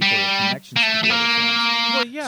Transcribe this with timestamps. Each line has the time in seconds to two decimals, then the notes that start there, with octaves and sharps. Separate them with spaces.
0.02 G3
0.76 A#3
0.83 A3
1.04 A3
1.10 A#3